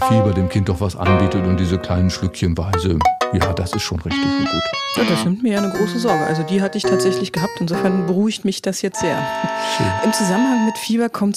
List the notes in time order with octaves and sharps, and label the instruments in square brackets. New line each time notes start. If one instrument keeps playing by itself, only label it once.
[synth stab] C4
[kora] A#3 F4 G5 [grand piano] F#4 C5 D#5
[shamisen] A4
F#5 B5
B3 F#4 D#5
C#3 A3 D5
G#4
[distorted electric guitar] C#4
E5
C#5
A2
[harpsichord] E4
F3
D#3
B2
A#4
C2
[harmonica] E5 A5 A#5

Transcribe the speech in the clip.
Fieber dem Kind doch was anbietet und diese kleinen Schlückchenweise, ja, das ist schon richtig und gut. Ja, das nimmt mir ja eine große Sorge. Also die hatte ich tatsächlich gehabt. Insofern beruhigt mich das jetzt sehr. Schön. Im Zusammenhang mit Fieber kommt